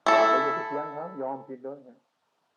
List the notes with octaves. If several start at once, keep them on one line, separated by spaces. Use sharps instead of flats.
E4 A4